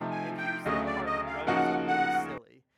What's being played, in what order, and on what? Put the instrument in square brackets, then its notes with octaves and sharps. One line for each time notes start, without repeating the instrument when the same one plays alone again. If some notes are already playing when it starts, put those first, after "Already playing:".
Already playing: [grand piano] C3 F3 A3 C4 D#4
[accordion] G#5
G5
[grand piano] D2 C#3 F#3 A3 [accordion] D#5
[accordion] D5
D#5
F5
[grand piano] C#3 F3 A#3 D#4 F#4 [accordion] F#5
[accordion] F#5